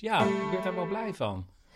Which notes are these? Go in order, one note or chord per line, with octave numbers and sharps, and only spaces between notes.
G3 A3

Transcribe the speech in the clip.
Ja, ik werd daar wel blij van.